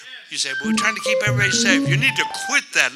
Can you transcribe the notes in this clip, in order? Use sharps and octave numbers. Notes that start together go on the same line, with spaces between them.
G6
A3
D6
C5
B2
F#6
A#3
C#4
C#3
A5
G5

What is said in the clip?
you say, well, we're trying to keep everybody safe. You need to quit that.